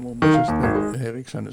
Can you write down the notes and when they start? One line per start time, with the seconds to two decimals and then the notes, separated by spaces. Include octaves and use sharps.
0.22 D#3
0.34 F5
0.48 D#2
0.63 G#1
0.75 G#3